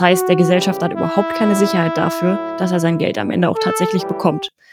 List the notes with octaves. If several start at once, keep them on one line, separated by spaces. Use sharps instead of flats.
F#4
C#3 E3 G3 G4
E4
C#3 G3
A2 F#3
B2 G3
A4
A2 E3 G3 G4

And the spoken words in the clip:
heißt, der Gesellschafter hat überhaupt keine Sicherheit dafür, dass er sein Geld am Ende auch tatsächlich bekommt.